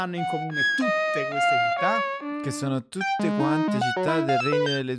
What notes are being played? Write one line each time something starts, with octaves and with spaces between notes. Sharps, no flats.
F#5
G#6
D#5
F5
C#5
D4
G5
G#3
D#4
G#3
F#5
F#3
E4
F5
E6
B4
G6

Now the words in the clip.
hanno in comune tutte queste città? Che sono tutte quante città del regno delle